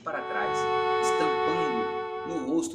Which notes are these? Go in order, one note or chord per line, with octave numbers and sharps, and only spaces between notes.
F#4 A4